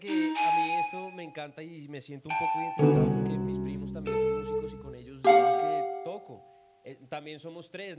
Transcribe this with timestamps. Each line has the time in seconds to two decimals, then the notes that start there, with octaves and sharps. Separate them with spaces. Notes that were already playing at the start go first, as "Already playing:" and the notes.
0.08 D#4
0.35 G#5
2.30 G5 A5
2.79 D3 D#3 B3 C#4 F#4
2.96 C2
4.07 A4
5.24 G4 F5 F#5